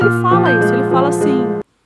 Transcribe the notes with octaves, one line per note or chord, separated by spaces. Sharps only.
A#2 F6
F3
G6
G#3
F3
G#3